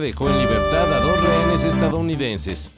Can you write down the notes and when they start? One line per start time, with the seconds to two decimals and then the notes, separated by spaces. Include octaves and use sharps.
0.25 G1 G2 G3 D5
0.74 G1 G2 G3
1.23 C2 C3 G3 E4
1.72 C3 G3 E4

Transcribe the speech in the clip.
dejó en libertad a dos rehenes estadounidenses.